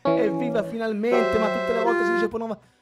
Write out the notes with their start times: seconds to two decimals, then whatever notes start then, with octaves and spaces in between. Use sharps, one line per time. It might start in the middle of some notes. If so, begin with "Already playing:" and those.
0.05 E3 C#4
1.12 F#3 G4 C5 E5
1.85 F4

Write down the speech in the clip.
evviva finalmente, ma tutte le volte si dice poi non